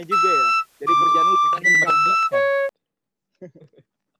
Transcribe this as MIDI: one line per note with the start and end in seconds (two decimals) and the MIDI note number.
0.11 0.59 88
0.87 1.55 86
1.64 1.83 95
1.86 2.26 88
2.32 2.65 73